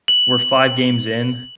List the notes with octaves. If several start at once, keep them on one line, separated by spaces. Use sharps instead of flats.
F#7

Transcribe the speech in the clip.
we're five games in.